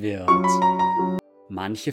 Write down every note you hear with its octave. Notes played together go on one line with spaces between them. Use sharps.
F#3 C#4 F4 C#6
B5
A#5
A#5
F#3 C#4 F4